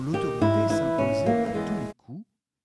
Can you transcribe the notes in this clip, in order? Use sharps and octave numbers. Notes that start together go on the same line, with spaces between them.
D#3 G4
G#2 E4
E3 E4
G#2 C#4
E3 A#3
A#3
E2 G#3